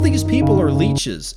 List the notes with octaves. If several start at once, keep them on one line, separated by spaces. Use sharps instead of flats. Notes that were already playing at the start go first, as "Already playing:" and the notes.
Already playing: F#2 D#4
D#3
D#4
C#3
C#3
C#3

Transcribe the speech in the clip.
these people are leeches